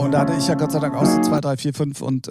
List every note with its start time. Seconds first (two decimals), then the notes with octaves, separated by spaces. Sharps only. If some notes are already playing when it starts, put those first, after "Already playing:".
Already playing: C#3 F3 A3
0.15 C#3 F3 A3 C#4
1.00 F#3 A#3 D#4 G#4